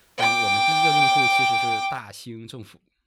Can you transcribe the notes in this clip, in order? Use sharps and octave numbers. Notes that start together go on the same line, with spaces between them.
G5 D6